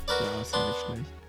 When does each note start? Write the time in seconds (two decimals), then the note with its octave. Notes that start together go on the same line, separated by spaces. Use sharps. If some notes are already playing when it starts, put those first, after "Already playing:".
0.08 F#4 A#4 B4 D5
0.53 B3 D4 C6